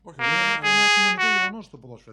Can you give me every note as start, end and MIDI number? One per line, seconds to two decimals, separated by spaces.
0.20 0.56 58
0.64 1.13 68
1.18 1.46 66